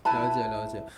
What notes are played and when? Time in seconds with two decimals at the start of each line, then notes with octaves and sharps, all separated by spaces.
0.05 E4 B4 A5 B5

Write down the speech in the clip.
了解了解，